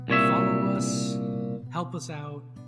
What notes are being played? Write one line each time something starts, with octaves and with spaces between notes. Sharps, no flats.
C2 A#2 C#5 E5